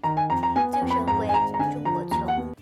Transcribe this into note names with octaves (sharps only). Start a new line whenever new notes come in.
D#3 A#5
G#5
F2 A#5
A#5
B3 G#5
G#5
F2
B5
G#2 A#5
G#5
G#1 A#5
A#5
D3 G#5
F3 A#5
D#2 A#5
F#5
B3